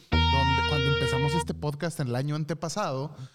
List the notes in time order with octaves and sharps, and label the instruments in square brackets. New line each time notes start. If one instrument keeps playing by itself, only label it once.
[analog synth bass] E2 [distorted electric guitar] A#4